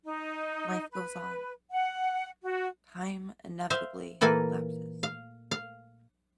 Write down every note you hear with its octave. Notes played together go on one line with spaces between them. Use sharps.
D#4
B4
F#5
F#4
C5 E5 F5
A#2 E3 A#3 A4 G#5
F5
F5